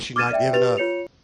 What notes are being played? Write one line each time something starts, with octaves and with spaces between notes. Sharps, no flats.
D6 F6 G#6 A6 D#7 E7
D5 E5 G5
G4 B4 A6 F7
F4 C#5 C#7 F7